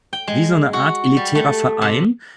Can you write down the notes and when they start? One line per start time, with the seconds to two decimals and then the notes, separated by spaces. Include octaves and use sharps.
0.13 G5
0.28 G#3
0.73 F#4
1.17 G3
1.35 A3
1.82 C3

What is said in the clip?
wie so eine Art elitärer Verein,